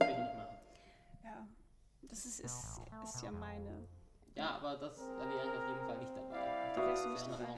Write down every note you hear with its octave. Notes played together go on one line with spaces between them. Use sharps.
F5
B2
A1
A3
B2
F2
C4 G#4 A#4
G3 E4 D5 F5
D4 F#4 B4 E5 D#6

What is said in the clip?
würde ich nicht machen. Ja, das ist, ist, ist ja meine. Ja, aber das, da wäre ich auf jeden Fall nicht dabei. Da wärst du Das nicht dabei.